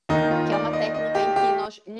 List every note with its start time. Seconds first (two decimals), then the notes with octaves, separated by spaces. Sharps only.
0.09 D#2 D#3 D#4
0.31 F4
0.52 D5
0.73 D#5
0.94 D#5
1.15 G4
1.36 G4